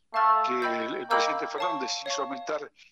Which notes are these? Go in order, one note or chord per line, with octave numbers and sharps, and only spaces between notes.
A3 F5 A5 C#6 F6
D#5 G5 B5 E6 G6
A#3 D#5 G5 B5 E6 G6
C#5 F5 A5 C#6
C#5 F5 A5 C#6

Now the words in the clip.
que el, presidente Fernández hizo aumentar